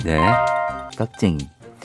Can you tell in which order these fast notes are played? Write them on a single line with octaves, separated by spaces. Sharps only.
C6 A#5 F5 D#5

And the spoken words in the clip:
네. 깍쟁이.